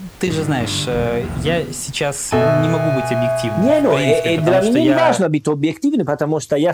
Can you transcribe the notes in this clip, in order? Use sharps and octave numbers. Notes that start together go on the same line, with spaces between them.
G2 A#2 D3 D#3
G2 D3 G3
D1 A#1 B2
A#1 E2 A#2
C#3 G#3 B3
B2 A4 E5 G#5